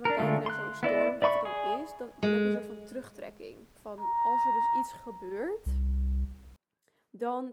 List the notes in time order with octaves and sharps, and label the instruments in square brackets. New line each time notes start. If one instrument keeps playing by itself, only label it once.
[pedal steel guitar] D4 A#4
D3 G#3 A3 F4
C6 F#6
B3 E4 D5 D#5
D5 E5 B5 C#6
G#4
[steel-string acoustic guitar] G#3
[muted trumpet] A#5
[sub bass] C2